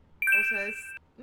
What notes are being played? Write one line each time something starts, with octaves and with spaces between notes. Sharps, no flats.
D7
G6
E7